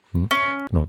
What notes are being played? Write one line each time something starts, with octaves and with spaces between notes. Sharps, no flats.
C#4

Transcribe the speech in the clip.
Hm. Genau,